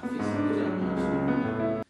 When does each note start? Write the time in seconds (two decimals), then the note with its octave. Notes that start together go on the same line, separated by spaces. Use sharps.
0.03 B3
0.19 G#2
0.34 D4
0.50 G#3
0.66 F#3
0.81 C#2
0.97 C#2
1.12 C#3
1.28 B3
1.44 A2
1.60 E4